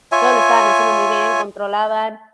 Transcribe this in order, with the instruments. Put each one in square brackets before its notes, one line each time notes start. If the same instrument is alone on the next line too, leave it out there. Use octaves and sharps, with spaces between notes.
[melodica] F4 C#5 E5 G#5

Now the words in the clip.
Todo lo estaban haciendo muy bien, controlaban,